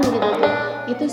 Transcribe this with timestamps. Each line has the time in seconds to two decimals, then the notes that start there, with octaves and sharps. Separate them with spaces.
0.22 G#3
0.33 D#3
0.43 D4